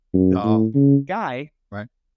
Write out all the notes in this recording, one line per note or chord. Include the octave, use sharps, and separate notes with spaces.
F#2
A2
C#3